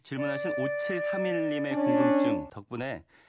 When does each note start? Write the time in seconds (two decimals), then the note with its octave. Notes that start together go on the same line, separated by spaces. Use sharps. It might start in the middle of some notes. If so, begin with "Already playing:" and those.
0.17 D5
1.71 C#4 D4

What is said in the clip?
질문하신 5731님의 궁금증 덕분에